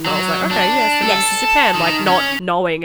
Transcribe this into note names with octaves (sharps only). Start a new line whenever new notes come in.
F#3
D4
A4
D#3
C#4